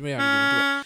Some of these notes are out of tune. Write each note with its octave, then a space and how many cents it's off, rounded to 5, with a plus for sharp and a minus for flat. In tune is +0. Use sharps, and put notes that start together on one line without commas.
C#4 +15